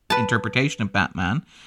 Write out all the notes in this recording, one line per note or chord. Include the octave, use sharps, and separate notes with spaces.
B4 A5